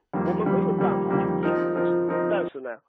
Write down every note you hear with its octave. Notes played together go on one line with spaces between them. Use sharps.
F2 D#3 G3 A#3
F2 D#3 G3 A#3
F2 D#3 G3 A#3
F2 D#3 G3 A#3
F3 C4 D#4 A#4
F3 C4 D#4 A#4
F3 C4 D#4 A#4